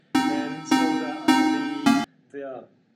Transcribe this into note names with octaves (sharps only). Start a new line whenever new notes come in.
C4 D#4
C4 D#4
C4 D#4
A#3 C#4